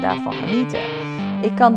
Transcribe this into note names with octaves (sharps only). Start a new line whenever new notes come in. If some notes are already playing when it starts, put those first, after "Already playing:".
Already playing: C4
G4
D3 G4
A#4
A4
D3 A#4
G3